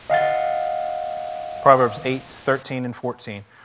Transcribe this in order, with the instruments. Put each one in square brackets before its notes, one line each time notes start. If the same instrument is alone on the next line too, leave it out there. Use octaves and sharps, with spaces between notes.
[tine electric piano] D#5 F5 F#5 A6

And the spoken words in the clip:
Proverbs 8, 13, and 14.